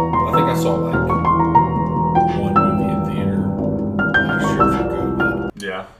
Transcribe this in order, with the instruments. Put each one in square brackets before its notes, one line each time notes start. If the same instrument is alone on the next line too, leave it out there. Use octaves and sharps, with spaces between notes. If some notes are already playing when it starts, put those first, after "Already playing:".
Already playing: [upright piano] E2 E3 A#5 C#6
E1 C6
E2 E6
E3
E2
E1 F6
E1 C#6
C6
E3
A#5
E1 A#5
E1
E1
F3 G5
G2
G#1 E6
G#1
G#1
G2
G#1
G#1
G#1
G#1 F6
G#1 G6
F6
G#1 C#6
C2 E6
F3
C2
F3 F6